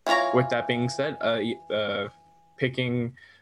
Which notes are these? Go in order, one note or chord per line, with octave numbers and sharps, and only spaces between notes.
E3 C#4 F4 C#5 A#5